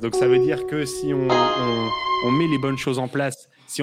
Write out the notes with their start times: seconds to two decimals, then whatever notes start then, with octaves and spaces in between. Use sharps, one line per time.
0.13 F#4
1.29 D#4 F4 G#4 C6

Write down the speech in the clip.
Donc ça veut dire que si on, on, met les bonnes choses en place, si